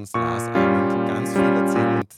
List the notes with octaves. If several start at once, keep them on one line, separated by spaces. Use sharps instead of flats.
A#2 C#6
G3 C#4 F4
A#2
G3 C#4 F4
A#2